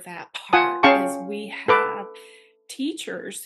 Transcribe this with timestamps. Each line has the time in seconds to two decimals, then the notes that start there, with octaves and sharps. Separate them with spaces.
0.53 F4 F#5 G#5 A5 D#6
0.83 C#4 G#4 F5 G5 A5 C#6
1.68 A4 B4 D6